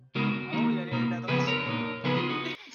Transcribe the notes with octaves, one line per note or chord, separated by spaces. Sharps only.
C#3 G#3 B3 D#4 F#4 A#4
D#3 A#3 D#4
B2 A#3 D#4
C#3 F3 B3 G#4 B4
A#4 C#5
A#2 G#3 D#4
C#3 F3 B3 D#4 G#4 B4
F4 G#4
D#4 F#4